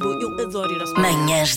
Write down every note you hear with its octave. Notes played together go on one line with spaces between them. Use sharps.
C#3 D#6
A2
F#3
E3 D#6
E3
D#3 C6
C#3